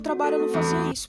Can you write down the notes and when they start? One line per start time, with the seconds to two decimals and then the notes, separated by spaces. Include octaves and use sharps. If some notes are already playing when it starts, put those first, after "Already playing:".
Already playing: A3
0.09 F#4
0.24 A4
0.40 C4
0.54 E2 E3 C4
0.70 F#4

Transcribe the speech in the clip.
trabalho eu não fazia isso,